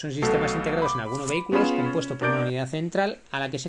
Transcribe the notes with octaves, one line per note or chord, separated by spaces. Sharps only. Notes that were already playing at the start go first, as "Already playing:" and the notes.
B1 B2 A3 F#4 A4 C7
B5 D6
B3 C#4 F4 G#4 B5 E7
C#4
B2 D4 A#4 D5 G6 D7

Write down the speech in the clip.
Son sistemas integrados en algunos vehículos compuesto por una unidad central a la que se